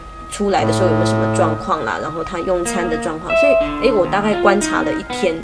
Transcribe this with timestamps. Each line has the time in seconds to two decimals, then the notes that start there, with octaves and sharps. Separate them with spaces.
0.59 A2
2.66 A#3
3.30 E5
3.61 D3
4.04 D#2
4.33 F4
4.61 D#4
5.10 B3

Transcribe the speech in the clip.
出来的时候有没有什么状况啦？然后他用餐的状况，所以诶，我大概观察了一天。